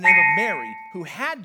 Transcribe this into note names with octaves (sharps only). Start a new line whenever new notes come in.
A5 A#6 C7 C#7 D#7